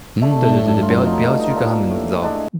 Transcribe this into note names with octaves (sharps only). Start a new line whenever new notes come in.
A3 D4 E4
D4 E4
A2
D4 E4
F4
F#3 D4 E4
D#4 F4
G2 D4 E4
D#4
F4
A#3 D4 E4
A2
G#3 D4 E4